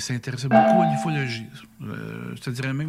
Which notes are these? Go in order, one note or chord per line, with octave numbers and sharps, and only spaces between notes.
A3 E5 G5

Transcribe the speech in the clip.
s'intéressait beaucoup à l'ufologie. Euh, je te dirais même